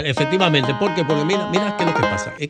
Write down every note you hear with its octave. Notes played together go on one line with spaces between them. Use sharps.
D#4
D#4
G#3
D#4
G#3
G#3
G#3
D#4
G#4
A#4
G#3 C5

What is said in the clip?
efectivamente. ¿Por qué? Porque mira, mira qué es lo que pasa. Es